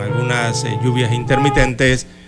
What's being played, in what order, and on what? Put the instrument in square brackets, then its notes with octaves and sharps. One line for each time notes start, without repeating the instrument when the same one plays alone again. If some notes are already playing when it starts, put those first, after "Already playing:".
Already playing: [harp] B2
[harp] D3 [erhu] A#4
[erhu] A4
G#4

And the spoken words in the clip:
algunas eh, lluvias intermitentes